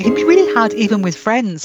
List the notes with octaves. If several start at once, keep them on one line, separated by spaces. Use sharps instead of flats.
C#4 D#4 G#4 C5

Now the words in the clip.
It can be really hard even with friends.